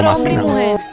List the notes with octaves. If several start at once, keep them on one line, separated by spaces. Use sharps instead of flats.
B3
G#3